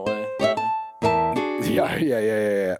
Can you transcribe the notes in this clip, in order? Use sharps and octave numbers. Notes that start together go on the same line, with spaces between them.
C5
G4 C#5 D5 E5
A5
E2 A#4 E5 F5 A5
D4 F#4 G#4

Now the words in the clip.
way, really. Yeah, yeah, yeah, yeah, yeah.